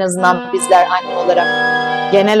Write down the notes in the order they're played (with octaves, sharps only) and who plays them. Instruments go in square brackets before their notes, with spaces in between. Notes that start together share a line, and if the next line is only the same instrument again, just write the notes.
[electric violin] B3
[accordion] D#3 [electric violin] C5
[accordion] D#3 G3 B3
[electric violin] G#6
G5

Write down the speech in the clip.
azından bizler anne olarak genel